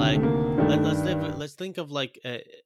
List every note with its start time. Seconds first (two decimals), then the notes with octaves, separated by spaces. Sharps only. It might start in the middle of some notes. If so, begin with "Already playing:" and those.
Already playing: D2 C3 D#3
0.15 A3
0.23 A#3
0.58 G2 D#3 A3